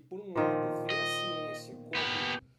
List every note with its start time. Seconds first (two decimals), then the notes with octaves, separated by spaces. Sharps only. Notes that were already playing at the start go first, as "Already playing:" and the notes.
0.36 A#2 D#3 F3
0.90 D#5
1.95 B3 G4